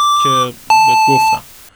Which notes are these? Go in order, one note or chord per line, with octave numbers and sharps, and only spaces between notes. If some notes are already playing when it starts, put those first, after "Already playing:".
Already playing: D6
A5